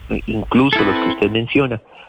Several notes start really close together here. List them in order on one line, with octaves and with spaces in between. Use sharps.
A4 E4 B4 C4